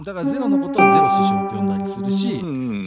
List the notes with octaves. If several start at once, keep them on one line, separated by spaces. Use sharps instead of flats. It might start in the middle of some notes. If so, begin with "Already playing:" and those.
C#4
G3 G4